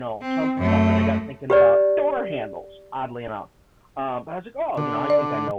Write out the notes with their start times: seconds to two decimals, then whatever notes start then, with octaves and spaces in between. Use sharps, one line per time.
0.21 C4
0.58 F#2 A3
1.50 G4 B4 D5
4.77 D3
5.10 D5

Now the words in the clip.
know something something. I got thinking about door handles oddly enough uh, but I was like oh you know I think I know